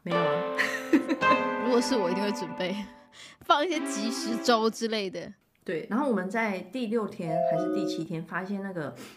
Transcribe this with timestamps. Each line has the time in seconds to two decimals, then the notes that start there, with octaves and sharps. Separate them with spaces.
0.11 C4 A4 D5 F#5
1.21 G#3 B3 D4 C5
3.72 C4 C#4 E4 G4
7.25 C5 E5 F5
7.55 D#4 F#4 C#5